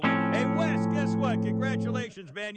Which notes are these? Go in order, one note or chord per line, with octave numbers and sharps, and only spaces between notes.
A2 F3 C4 C#4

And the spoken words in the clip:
Wait. Hey, Wes, guess what? Congratulations, man.